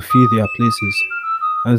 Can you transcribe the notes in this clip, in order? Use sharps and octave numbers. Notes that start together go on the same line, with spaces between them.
D#6
E7
D#6
D7
E7
F6
E6
D#6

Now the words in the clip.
fill their places. And